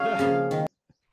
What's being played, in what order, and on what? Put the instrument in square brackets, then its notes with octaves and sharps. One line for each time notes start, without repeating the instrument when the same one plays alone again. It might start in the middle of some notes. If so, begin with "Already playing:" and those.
Already playing: [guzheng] F#3 C#4 G#4 [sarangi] F5
[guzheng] C#3 F3 A#3
D#3